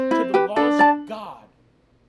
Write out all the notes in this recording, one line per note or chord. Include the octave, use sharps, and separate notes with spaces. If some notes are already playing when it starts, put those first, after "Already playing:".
Already playing: C4
E4
G4 B4
D4 A4
D5 A5